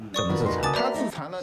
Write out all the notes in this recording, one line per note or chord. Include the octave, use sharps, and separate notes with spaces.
D5 C#6 D#6
D#3 D4 F4 F#4 A#4 B4
F2 A#2 D#4 C6
C#3 G#5 A5 D6 D#6 A6
A#3 D5 E5 A#5
A3 D#4 E4